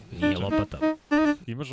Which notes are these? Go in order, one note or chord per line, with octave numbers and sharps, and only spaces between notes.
D4
D#4
D#4
D4
D#4
D4